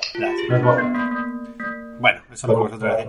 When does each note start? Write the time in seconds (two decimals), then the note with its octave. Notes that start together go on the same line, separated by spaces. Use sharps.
0.15 F4
0.26 G4
0.38 G#4
0.50 D4
0.63 C4
0.78 B3
0.91 B3
0.94 A#3
1.11 A#3
1.60 A#3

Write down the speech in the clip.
ya, sí. no es vodka. Bueno, eso es lo que vosotros decís.